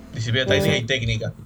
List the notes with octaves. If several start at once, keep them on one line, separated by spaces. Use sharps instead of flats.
G3